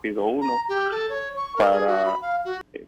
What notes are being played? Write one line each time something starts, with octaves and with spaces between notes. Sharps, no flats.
A#5
G4
A4
C#5
C#6
A#4
G#4
F#4
B5
F5
F#4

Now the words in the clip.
sido uno para eh,